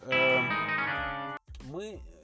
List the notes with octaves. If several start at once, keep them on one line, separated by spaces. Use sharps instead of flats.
A2 E3 G3 E4
G#2 D#3 G#3 D#4
D#4
C#4
C#3 D4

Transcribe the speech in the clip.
Э, мы